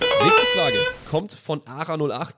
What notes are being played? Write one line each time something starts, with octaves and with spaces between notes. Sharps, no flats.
B4
C#5
G#4
A4
B4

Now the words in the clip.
Nächste Frage kommt von Ara08.